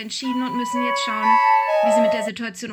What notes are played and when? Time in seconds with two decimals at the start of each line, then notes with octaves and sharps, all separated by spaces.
0.23 B5
0.73 C#5
1.22 A5 B5
1.68 D#5 G#5
1.85 E5